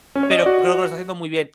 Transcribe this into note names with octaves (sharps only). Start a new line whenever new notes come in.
C#4
C#5
D#5
D5
F#4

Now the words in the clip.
pero creo que lo está haciendo muy bien.